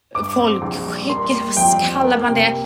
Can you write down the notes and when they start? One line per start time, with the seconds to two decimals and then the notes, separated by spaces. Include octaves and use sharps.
0.15 G2 D6
0.39 C4
0.62 A#1
0.86 G3
1.09 A#3 C6
1.34 G3
1.57 F2 G5
1.81 C4
2.04 A#3
2.29 C3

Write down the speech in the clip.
folkskygg, eller vad kallar man det?